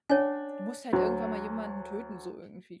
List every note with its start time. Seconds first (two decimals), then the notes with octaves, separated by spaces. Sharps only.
0.09 C#4 D4 C#5 G#5
0.93 D2 F#3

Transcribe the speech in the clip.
du musst halt irgendwann mal jemanden töten, so irgendwie.